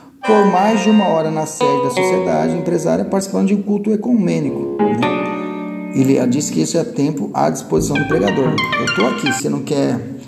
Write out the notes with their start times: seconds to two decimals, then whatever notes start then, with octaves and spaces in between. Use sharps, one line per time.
0.23 C4 B4 D5 G5
0.55 F3 A#5
1.61 B3
1.97 F#3
4.43 C#2
4.79 D#2 G#3
5.02 F#3 A3 D4 D#4 D#5
7.78 A1
7.95 G5
8.11 F#4
8.27 A#5
8.46 D#3
8.58 C6
8.72 D5
8.87 F6
9.00 C6
9.26 G5